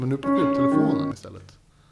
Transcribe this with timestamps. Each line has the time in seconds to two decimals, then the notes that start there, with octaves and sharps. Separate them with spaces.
0.24 C#4
0.39 C#4
0.56 C#4
0.72 D#3
0.88 D#3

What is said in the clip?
Men nu plockar jag upp telefonen istället.